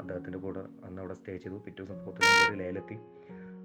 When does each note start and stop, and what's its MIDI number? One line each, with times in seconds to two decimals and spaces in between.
2.22 2.46 70